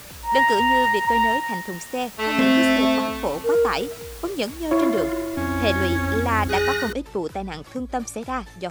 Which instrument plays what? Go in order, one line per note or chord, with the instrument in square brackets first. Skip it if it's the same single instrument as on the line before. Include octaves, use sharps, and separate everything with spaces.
[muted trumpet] A#5
A#5
[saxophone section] A3
[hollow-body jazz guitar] C4
[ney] A#4
[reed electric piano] E4 C#5 [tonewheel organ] F4
[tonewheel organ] F2 [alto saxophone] C#4
[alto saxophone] G#4 [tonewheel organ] F#6 A#6